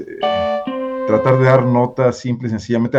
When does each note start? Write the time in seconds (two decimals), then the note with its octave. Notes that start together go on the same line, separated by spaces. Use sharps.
0.23 A3 D5 F#5
0.67 C4 C5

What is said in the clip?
Eh, tratar de dar notas simple y sencillamente.